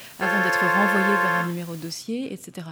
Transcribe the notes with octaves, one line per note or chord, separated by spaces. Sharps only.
F4 A4 C5 C#5